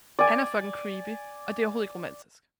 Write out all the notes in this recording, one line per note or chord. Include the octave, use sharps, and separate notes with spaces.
D5 G#5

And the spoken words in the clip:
Han er fucking creepy, og det er overhovedet ikke romantisk.